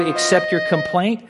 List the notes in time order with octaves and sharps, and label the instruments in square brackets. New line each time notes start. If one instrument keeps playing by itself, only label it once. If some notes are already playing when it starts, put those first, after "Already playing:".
Already playing: [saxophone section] F#2 F3 B3 F4
[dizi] D#5